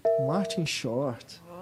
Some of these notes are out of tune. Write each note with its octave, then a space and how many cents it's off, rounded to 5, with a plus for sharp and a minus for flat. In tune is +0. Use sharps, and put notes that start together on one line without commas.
A#4 -15 E5 +0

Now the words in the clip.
Martin Short,